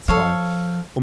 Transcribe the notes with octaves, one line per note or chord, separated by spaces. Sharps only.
F3 A4 C#5 F5